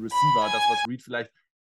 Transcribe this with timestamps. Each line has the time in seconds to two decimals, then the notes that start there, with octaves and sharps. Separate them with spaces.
0.12 B5
0.44 G#5